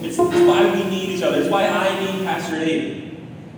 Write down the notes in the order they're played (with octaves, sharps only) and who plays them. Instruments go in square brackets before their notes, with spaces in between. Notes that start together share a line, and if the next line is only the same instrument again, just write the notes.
[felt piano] F4